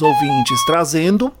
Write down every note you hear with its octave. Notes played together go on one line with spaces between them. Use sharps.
A5
G#5
G5
G#5
C#6